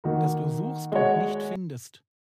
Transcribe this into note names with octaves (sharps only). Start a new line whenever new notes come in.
D#3 A#3 F#4
G#3 F#4 C#5